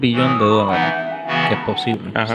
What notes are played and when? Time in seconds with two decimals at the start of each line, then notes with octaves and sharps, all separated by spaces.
0.12 A2 E3 A3
0.18 E6
0.26 D#6
0.40 C#6
0.51 A5
0.55 B5
0.69 E3 B3 D#4 F#5
0.83 E5
0.97 E5
1.12 G#5
1.25 C#3 E3 B3 F#4 E5
1.36 G#5
1.45 A5
1.54 B5
1.64 A5
1.74 F#5